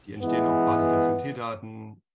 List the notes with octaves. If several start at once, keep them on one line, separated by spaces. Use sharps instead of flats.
E3 G#3 B3